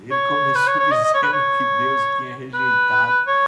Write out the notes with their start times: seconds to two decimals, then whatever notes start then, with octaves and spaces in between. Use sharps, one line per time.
0.11 C#5
0.55 B4
0.67 C#5
0.79 C#5
0.92 D#5
1.04 D#5
1.14 C#5
1.23 B4
1.33 C#5
2.54 B4
3.28 C#5